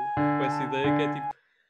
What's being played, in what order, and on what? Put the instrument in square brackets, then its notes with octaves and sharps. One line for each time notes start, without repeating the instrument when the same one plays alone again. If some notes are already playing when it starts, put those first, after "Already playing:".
Already playing: [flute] G#5
[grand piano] D3
[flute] A5
A5
[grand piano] D3 [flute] G#5